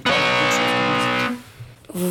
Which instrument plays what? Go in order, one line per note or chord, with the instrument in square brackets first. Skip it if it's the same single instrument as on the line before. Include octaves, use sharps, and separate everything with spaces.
[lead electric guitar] B3 C#5